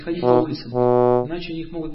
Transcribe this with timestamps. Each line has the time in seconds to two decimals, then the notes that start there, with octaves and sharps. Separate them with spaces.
0.23 B2
0.74 B2